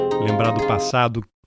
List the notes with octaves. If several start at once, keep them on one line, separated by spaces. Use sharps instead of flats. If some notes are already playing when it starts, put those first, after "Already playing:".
Already playing: F2 C3 F3 G#3 C4 G#4
D#4
F4
D#4
F4 G#4